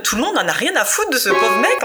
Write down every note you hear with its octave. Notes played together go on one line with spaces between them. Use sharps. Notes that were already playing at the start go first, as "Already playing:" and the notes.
F#4 G4 C#5 G#5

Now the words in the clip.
tout le monde en a rien à foutre de ce pauvre mec